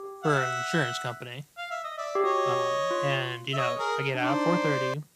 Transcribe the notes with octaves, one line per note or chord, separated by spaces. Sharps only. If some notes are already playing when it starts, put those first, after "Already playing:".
Already playing: G4
E5 F#5
F5
E5
D#5
D5 E5
G4
F#4 C#5 D#5
F4
E5
C#5 D#5
G#4 A#4
D4
D#4 C5 D5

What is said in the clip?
for an insurance company, um, and you know I get out at four thirty.